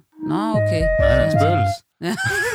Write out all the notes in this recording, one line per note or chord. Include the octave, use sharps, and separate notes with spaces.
D#4
G#2 D#5
F1 D#5
B1 D5
G2 F5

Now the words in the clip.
nå okay. Nå, han er en spøgelse. Ja.